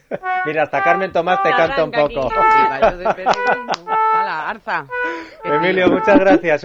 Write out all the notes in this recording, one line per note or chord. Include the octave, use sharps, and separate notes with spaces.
F#4
G4
G4
A4
B4
A4
B4
A4
A4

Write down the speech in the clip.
Mira, hasta Carmen Tomás te canta un poco. Iba yo de peregrino. Hala, Arza. Qué Emilio, tío. muchas gracias.